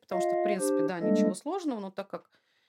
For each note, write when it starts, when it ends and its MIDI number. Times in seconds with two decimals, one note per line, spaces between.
0.12 0.53 65
0.12 0.53 75
0.12 0.53 77
0.59 0.86 62
0.59 0.86 67
0.59 0.86 72
1.01 1.28 55
1.01 1.28 56
1.01 1.28 58
1.01 1.28 62
1.01 1.28 69
1.01 1.28 75